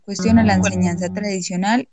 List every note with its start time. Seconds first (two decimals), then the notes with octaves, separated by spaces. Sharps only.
0.19 F#3
0.28 F#2
0.38 G2
0.47 F#3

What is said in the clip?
cuestiona la enseñanza tradicional